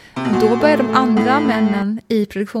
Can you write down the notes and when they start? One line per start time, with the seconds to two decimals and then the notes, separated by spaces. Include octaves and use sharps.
0.16 C3
0.25 B2
0.33 A#2 F#4
0.60 A3
0.88 A3
1.16 A2 A3
1.45 A3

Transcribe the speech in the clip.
då börjar de andra männen i